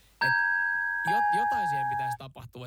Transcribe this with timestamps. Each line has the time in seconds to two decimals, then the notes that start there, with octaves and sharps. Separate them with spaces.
0.21 A#5 G6 G#6
1.07 G#5